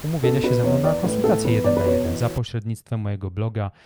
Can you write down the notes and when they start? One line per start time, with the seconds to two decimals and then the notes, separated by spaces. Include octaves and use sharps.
0.24 B2 A4
0.43 B2 B4
0.63 E2 C#5
0.84 E3 D5
1.04 A2 B4
1.24 A2 A4
1.44 E2 B4
1.64 E2 D5
1.77 B4
1.85 B2 C#5
2.05 E3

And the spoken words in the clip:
umówienia się ze mną na konsultację jeden na jeden za pośrednictwem mojego bloga